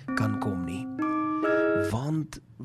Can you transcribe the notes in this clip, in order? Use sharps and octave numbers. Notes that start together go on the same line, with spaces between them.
C4
D#4 D6
E4 G#4 D#5 E6 F6 G#6